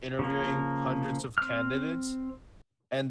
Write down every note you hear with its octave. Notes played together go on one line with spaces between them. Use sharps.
C#3 F3 A#3
C4 F6